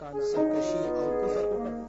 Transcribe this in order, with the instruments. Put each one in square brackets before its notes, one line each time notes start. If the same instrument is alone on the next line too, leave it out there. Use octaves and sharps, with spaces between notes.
[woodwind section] G#4
[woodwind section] F#3 [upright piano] D#4
[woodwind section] F4
B3
G#4
G#2
A#3